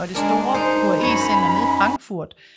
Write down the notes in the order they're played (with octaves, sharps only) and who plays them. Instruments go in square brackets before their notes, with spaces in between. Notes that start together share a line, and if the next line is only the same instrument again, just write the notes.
[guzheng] G#3 D4 A#4
D#4 C5
[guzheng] F#2 C#5 A#5 [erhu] B5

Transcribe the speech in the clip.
og det store HRE-center nede i Frankfurt,